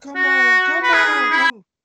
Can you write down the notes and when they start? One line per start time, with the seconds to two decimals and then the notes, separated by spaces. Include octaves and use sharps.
0.15 F#4
0.83 B4
0.93 G#4
1.31 E4